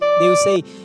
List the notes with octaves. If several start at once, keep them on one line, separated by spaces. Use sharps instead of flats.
D5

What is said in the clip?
They will say,